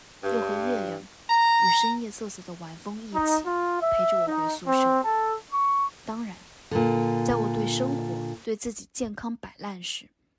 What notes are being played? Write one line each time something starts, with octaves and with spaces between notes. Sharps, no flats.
G2
A#5
D#4
F4
E5
D#4
C4
A4
C#6
A#2 D3